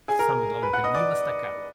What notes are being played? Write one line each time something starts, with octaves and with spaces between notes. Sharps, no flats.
G#4 G#5
A#4 A#5
B4 B5
F#5 F#6
D#5 D#6
D5 D6